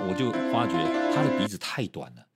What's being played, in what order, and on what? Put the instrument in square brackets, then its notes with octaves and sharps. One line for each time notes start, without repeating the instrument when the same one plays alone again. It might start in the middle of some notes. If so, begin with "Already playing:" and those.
Already playing: [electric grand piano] D4 F4
C4 E4
F4
E4
D4 F4
C4 E4